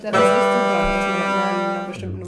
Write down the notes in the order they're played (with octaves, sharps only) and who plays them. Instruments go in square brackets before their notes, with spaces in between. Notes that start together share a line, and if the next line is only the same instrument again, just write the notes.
[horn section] G3 [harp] B4 E5